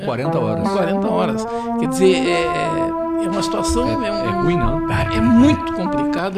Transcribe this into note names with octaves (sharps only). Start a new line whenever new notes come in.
E3
G3
A3
A#3
C4
F4
E4
F4
E4
E4
D4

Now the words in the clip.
40 horas. Com 40 horas. Quer dizer, é, é, é uma situação. É- É, um- é ruim, não? É muito complicado,